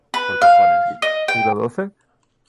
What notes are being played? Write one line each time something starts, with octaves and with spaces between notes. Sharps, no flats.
B4
F5
D#5
G5